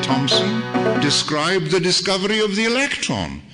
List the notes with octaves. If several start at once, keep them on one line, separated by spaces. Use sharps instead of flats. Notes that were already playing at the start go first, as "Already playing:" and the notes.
Already playing: B2 F#3
B3
B2 F#3 A3
B2 F#3 B3
A3
B3